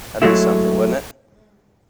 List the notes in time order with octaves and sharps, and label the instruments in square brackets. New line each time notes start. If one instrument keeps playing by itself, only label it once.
[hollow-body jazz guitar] F#3 G#3 A3 E4